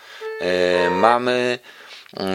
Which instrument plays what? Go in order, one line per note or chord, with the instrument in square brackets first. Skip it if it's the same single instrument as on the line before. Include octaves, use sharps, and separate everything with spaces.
[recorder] A4
[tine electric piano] A#4 C5 C#5 [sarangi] A#5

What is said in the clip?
E, mamy